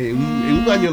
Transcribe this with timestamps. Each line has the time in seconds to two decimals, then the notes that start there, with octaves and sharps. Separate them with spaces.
0.17 A#3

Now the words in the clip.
y en un, en un año